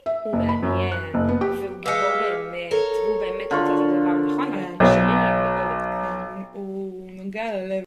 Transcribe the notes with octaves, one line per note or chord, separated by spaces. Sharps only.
E5
F#1
B5
F#2
F#6
F#1
B3
G4
G#3 G4 B4 E5 F5 C#7
A4 A#4 C#5
D3 F4 C#6
B1 B3